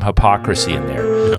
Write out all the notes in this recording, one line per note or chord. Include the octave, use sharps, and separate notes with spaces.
A#2
C4
A#4
A#2
A3 A4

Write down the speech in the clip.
some hypocrisy in there. Yeah.